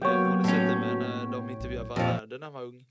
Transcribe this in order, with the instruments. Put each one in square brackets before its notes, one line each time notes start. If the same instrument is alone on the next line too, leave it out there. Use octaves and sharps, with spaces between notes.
[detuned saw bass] F#3 [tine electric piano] A#3 B3 G4 [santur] C#5 G5
[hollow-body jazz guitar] A2 C#4
[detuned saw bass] B1
[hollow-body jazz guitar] F2 F3 [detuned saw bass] A#2